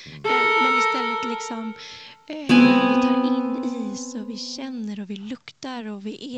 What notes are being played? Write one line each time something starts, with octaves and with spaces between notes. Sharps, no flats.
A4 A#4
B3 C4 F#5 G#5